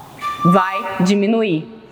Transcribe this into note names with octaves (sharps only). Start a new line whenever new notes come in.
D6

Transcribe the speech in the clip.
vai diminuir.